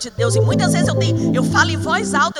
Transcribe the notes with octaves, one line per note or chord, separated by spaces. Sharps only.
A2 C5
G4
A4
C5
E3 A3 C4 D5
A2 C5
G4
E4
E3 A3 C4
D4
G2 E4
G3 C4 G4
E4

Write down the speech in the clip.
de Deus. E muitas vezes eu, tenho, eu falo em voz alta,